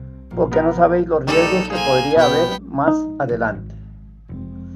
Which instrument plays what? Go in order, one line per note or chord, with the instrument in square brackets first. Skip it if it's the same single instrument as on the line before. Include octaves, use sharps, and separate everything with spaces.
[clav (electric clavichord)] B3 A#4
[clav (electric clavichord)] D#3 G3 D5 [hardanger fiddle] D#4 A4
[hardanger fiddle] A#3 G#5 [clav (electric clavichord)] G#4 C5
[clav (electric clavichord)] B2 [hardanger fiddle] B3 G5
[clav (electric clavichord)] D#4